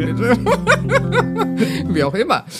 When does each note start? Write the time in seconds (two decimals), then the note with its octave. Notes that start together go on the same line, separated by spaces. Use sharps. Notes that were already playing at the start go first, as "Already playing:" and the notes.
Already playing: A#2 C4
0.11 G3
0.30 A#1
0.48 F3
0.67 C3
0.85 C3
1.04 F3
1.22 C4
1.40 C4
1.59 D#3
1.78 F2